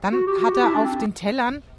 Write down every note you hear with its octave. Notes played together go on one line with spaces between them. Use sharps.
F#4
G4
F#4
G4
E4
D4
C4